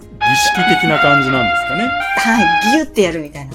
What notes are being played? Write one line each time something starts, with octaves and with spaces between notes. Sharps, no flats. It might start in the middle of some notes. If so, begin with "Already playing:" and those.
G#5
F#5
F5
F5
F5
G5
G#5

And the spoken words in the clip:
儀式的な感じなんですかね。はい、ギュってやるみたいな。